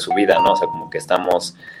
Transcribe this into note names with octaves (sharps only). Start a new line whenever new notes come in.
F#5
A#5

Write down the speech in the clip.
su vida, ¿no? O sea, como que estamos